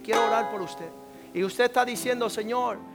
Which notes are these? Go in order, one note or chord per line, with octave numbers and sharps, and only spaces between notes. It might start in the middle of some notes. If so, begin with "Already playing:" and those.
C#3 G#4 B4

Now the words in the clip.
quiero orar por usted. Y usted está diciendo, Señor,